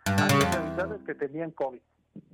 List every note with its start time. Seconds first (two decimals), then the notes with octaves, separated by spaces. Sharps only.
0.06 G2
0.18 D3
0.29 C#3
0.41 F2
0.52 E2